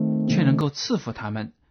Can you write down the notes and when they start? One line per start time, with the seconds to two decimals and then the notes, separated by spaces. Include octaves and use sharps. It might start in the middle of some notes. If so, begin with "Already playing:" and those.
Already playing: D#3 A3 C4
0.27 D#3 A3 C4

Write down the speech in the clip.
却能够赐福他们。